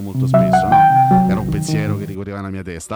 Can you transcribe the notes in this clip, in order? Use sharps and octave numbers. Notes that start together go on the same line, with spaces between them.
C3
F#3 E5
C2 F#5
D#3 G5
C3
F#3
C2
D#3
D#3
G#2